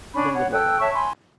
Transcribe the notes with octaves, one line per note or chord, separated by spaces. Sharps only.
C#4 D4 G#5 B5
C#5 F#5
A4 G5 E6 F#6
C#5 E5 A5 C#6
G#5 B5 C6